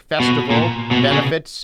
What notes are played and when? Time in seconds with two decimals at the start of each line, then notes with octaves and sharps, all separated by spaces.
0.20 B2
0.50 A#2
0.91 B2
1.12 C#3